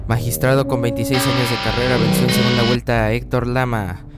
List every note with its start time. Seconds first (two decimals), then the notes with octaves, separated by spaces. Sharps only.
0.10 D#2
0.63 C#4
1.14 C2 G3
1.88 B1 D#3 F#3
2.29 F#3 G#3 D#4 F#4